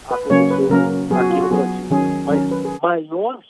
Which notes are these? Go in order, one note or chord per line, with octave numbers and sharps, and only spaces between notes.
B4
C#3 F#3 A#3 C#4 C#5
B4
C#3 F#3 A#3 C#4 A#4
F#3 B3 G#4
F#4
F4
F#4
F#3 B3 G#4
D#3 F#3 C#4 G#4
D#3 F#3 C#4 A#4
B4
G#4